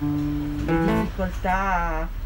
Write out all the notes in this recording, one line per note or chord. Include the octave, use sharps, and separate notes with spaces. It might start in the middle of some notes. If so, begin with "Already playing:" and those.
Already playing: D3
E3
A3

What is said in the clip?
le difficoltà